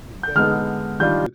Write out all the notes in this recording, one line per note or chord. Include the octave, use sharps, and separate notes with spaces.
G6
D3 G#3 B3 D#4 F6
D#3 G3 D4 F4 G6